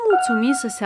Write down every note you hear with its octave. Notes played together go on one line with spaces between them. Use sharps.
F#5 F6